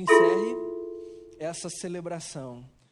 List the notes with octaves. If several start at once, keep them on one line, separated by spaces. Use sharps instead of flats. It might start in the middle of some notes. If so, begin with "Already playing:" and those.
E4 F4 G#4 A4 E5 C6